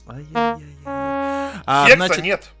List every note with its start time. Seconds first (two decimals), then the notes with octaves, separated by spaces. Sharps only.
0.36 A#3
0.87 C#4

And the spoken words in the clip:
Ай-яй-яй-яй-яй. А, Секса значит, нет.